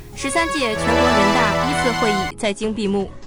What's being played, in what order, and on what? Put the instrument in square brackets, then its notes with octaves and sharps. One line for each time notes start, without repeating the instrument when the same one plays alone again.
[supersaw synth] C#5
E2 E3 D5 E5 A5 B5
F#5 C6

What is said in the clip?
十三届全国人大一次会议在京闭幕；